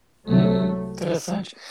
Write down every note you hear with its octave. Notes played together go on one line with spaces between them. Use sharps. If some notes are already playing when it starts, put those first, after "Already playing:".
C2 C3 F#3 A3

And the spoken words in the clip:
Hum, interessante.